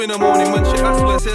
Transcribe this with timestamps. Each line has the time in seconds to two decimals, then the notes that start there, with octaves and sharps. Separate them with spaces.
0.20 D4 F#4 G#4
0.65 C4